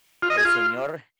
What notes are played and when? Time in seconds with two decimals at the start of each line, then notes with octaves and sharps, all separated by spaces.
0.22 F4
0.30 D#5
0.37 G#4
0.45 F4